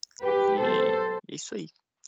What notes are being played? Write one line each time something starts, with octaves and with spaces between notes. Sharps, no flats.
G4 B4
B2 F#3 A4 C5